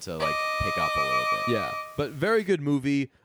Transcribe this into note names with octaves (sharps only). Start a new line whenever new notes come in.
D#5 D6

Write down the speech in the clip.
to like pick up a little bit. Yeah, but very good movie.